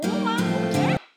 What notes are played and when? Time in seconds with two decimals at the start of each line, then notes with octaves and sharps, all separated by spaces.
0.02 G3 A#3 D#4
0.38 A2 F3 A3 C4 F4
0.74 D3 F3 C4 G4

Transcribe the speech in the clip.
uma, o quê?